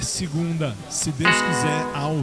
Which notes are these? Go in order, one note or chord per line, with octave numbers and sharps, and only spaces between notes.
G#3 B3 F#4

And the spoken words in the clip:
segunda, se Deus quiser, ao